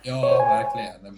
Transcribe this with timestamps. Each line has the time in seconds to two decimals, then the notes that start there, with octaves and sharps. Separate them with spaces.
0.23 C#5
0.31 C5
0.40 G#5